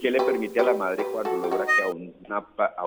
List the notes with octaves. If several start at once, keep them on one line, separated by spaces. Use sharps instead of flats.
G4 B4
G4 B4
G4 B4
F#4 A4
G4
D#4 F#4
D#5